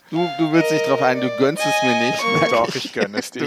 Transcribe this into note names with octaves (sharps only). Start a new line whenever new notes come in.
F5
A#4 D#5
D5
D#5 G#5
A#3 C#6